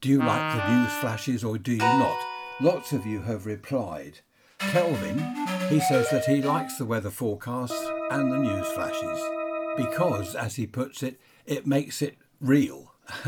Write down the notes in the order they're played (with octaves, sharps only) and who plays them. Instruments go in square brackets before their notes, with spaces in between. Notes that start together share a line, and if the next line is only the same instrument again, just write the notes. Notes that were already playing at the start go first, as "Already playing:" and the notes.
[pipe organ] D#3
D4
[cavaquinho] F#4 B4 A#5
[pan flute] G3
G3
G3
B3
D4
F#3
F#3
F#5
A#4
D#5
C4
[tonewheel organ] E4 D#5